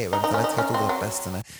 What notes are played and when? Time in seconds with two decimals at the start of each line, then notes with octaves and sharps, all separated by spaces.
0.13 D#4
0.24 D#4
0.34 C#4
0.44 D#4
0.58 C#4
0.74 C4
0.89 F#3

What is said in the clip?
We hebben het net gehad over dat pesten. Hè.